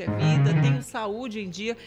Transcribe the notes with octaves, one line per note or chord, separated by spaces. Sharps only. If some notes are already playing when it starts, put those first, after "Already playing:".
G#2
D#3
C#3
E3
D#3
C#3